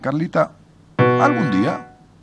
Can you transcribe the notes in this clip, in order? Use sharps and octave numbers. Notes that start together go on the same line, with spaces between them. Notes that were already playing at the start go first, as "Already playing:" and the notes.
B2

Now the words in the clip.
Carlita, algún día